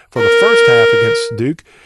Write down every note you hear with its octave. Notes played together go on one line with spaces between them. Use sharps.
A#4